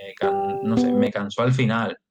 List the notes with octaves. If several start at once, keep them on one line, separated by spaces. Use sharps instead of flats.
G4
B3